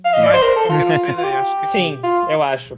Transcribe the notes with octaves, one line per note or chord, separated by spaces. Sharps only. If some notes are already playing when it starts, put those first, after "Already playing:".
F5
D#5
D5
C5
A#4
A4
F4
F4
G4
F4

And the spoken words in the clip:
mais do que qualquer outra ideia. Acho que Sim, eu acho.